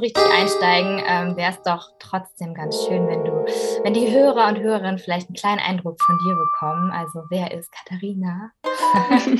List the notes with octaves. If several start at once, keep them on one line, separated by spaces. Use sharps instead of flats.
D#4 G4 G#4
G#3 A3 F#4 A4 A#4 C5
D6
D#4 C5
F#3 D#4 B5
B3
G4 D5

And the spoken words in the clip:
richtig einsteigen, ähm, wäre es doch trotzdem ganz schön, wenn du, wenn die Hörer und Hörerinnen vielleicht einen kleinen Eindruck von dir bekommen. Also wer ist Katharina?